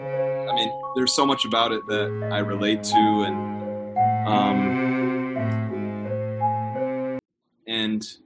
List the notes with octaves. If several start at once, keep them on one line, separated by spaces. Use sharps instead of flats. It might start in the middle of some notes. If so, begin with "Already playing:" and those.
Already playing: C#3 C5
C5
G#5
C#6
C#6
C#6
A2 G#4
D#5
G#2 D#5
G#5
F#4
C5
A2 F#5
C3 F#5
F#4
F#4
A2 E5
G#2 F#4
A2 C5
G#5
C3 C5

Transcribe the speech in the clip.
I mean, there's so much about it that I relate to, and um, and